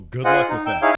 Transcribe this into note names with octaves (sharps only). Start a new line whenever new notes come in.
F4 G#4 C5 D#5 F#5
D#4
G5 E6 G6
D#4 E4 G#4 C#5 F5